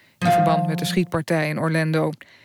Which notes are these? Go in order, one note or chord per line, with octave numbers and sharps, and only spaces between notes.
F3 F5